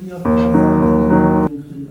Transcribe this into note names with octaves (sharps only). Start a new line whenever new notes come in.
D#2
D#3 F#3
D#2
D#3 F#3